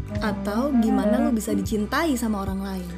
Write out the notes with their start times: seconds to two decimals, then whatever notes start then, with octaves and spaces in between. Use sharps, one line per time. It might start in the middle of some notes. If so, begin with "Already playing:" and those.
0.10 G#3
0.24 G3
0.35 G3
0.46 G#3
0.55 A#3
0.72 A#3
0.86 C4
1.02 G#3
1.17 A#3
1.48 D4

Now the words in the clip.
Atau gimana lu bisa dicintai sama orang lain?